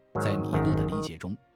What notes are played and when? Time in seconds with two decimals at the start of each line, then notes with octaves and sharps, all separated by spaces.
0.15 G#2 D#3 F#3
0.53 G#1 F#2 D#3
0.92 D#3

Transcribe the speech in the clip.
在米勒的理解中，